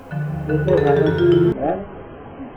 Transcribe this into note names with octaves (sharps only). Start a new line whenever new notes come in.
D3 F3
D#2
D3 F3
F#2 G#4
A4
C#3 E3 G#4
G4
F#2 F#4
F4
C#3 E3
E4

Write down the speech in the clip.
Isso é exemplo né?